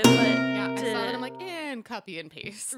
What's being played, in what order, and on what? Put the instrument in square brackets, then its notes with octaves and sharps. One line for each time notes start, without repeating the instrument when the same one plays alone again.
[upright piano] C3 [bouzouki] A#4